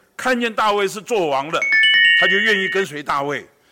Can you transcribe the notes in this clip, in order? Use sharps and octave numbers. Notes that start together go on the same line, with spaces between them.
C#7
A6
F#7
A#6
F7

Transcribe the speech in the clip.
看见大卫是做王的，他就愿意跟随大卫。